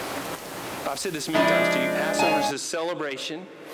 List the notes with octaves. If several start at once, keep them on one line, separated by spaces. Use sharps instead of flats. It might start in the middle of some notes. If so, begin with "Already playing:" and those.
F3 G#3 C4 D4 E4
C#5 F5 G#5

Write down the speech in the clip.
I've said this many times to you Passover is a celebration